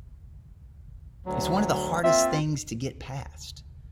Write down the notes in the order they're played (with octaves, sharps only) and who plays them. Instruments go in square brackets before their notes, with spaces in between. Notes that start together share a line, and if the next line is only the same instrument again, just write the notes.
[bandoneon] D2 F#3
[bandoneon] A#3 C4 F4 [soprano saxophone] E5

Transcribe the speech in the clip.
It's one of the hardest things to get past.